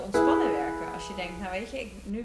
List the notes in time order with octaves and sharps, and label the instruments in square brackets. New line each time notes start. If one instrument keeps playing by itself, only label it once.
[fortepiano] E4 G#4 B4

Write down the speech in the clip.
ontspannen werken. Als je denkt, nou weet je, ik, nu